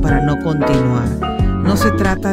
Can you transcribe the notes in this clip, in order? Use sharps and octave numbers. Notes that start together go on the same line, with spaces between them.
A#4 F#5 G6
A3 B3 C#4 D#4 A4 B4
F#4 F5 D#6 F7
F1 D#2 E3
C#5 D6 G#6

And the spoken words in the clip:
para no continuar. No se trata